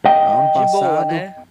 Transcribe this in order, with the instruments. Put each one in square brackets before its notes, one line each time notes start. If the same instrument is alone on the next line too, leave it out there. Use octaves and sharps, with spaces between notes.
[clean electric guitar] D#5 G5